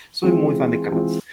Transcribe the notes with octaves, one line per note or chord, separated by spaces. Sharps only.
E3 G#3 C4 F4
E3 G#3 C4 F4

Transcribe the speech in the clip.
Soy muy fan de Carranza.